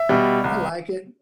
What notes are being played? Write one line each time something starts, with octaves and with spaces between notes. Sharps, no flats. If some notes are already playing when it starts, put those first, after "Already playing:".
Already playing: E5
B2 G3
C2